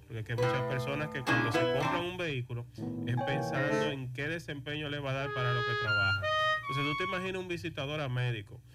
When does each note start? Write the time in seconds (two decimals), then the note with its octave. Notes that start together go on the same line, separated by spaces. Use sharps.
0.38 A2 B4
1.27 A#2 C#3 G#3 C#4 D4 E4
1.53 B3 E4 B4 E5
1.80 C3 C4 D4
2.78 A2 D#3 B3
3.17 C#5 G5 G#5
3.30 D#3 E3 A#3
3.55 C#3 D#4 C5 A#6
3.68 A3
5.21 G#4
5.87 F6
6.23 D#5
6.64 C#6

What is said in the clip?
Porque hay muchas personas que cuando se compran un vehículo es pensando en qué desempeño le va a dar para lo que trabajan. Entonces tú te imaginas un visitador a médico.